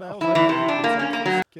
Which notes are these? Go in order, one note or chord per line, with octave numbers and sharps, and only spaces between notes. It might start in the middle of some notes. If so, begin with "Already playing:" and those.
E4
E3
C3
D4
A#3
C#4
A#3
F#3